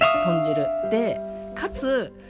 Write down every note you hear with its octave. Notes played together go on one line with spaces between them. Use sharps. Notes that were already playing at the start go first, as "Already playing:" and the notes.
E5 F5 C#6 D#6